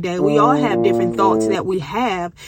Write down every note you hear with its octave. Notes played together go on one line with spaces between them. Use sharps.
D3
A#2
A2